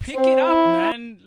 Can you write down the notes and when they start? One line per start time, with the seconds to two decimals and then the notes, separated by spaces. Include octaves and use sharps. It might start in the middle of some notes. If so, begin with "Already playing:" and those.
0.14 C4
0.49 E4